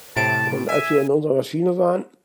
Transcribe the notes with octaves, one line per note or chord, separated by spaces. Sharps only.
A2 C3 A5 D7
E5 G#5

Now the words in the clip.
Und als wir in unserer Maschine waren,